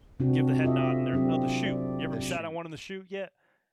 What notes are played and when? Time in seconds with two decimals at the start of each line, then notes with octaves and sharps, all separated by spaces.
0.20 C3 C4 D4 F#4
0.63 F4 A4 D#5 E5
1.13 F#3 C4 D4 G4
1.66 D5